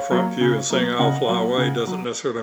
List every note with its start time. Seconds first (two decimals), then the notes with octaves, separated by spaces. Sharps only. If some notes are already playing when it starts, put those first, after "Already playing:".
Already playing: C#5 F5
0.12 F#3 A#3
0.41 C#3
0.70 F#3 A#3
0.99 C#3 D#5 F#5
1.28 F#3 A#3
1.58 C#3
1.87 F#3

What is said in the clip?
front pew and sing I'll Fly Away doesn't necessarily